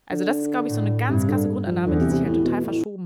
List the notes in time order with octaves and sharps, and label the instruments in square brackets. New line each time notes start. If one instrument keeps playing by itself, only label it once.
[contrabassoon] D3
[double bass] A2
[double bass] G2 [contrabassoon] C3
[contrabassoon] D3
F3
[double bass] E2 [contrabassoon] D3
[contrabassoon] C3
C3
A2
B2
A2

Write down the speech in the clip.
Also das ist, glaube ich, so eine ganz krasse Grundannahme, die sich halt total verschoben